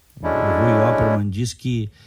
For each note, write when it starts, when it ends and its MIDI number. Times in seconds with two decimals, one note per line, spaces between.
0.23 1.15 54
0.23 1.15 56
0.23 1.15 57
0.23 1.15 61
0.23 1.15 62
0.23 1.15 64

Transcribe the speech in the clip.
o Rui Opperman diz que